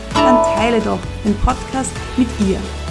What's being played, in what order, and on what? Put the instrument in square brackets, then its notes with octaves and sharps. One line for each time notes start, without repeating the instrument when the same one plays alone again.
[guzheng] D4 E4 D5 A5 A#5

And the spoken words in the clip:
dann teile doch den Podcast mit ihr.